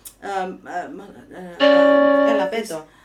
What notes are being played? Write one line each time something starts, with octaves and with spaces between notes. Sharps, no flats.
C#4 D5